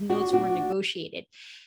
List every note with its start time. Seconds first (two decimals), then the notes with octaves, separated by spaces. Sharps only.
0.10 D4 F#4
0.33 D4 F#4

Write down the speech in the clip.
notes were negotiated,